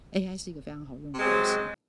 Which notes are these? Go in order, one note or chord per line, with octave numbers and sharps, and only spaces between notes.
C3 F#3 G#3 C4